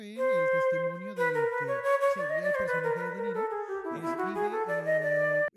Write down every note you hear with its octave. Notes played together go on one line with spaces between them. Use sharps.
C5
B4
A#4
B4
C#5
C#5
C#5
D5
D#5
D5
C5
B4
A#4
A#4
B4
A#4
A4
G#4
G4
E4
E4
F#4
G#4
A4
D5
D#5
D5